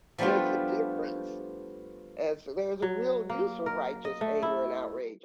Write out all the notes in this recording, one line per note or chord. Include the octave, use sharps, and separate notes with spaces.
F3 G3 A3 B3 D4 F4
F#3
A#3
A#4
D#5
A3
E4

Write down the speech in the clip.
There's a difference. As there's a real use for righteous anger and outrage.